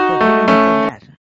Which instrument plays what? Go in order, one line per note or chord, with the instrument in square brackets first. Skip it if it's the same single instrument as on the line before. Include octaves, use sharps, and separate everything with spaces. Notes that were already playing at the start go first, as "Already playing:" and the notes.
Already playing: [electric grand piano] D#4 [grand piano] F#4
[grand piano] A3
[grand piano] A3 [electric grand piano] C#4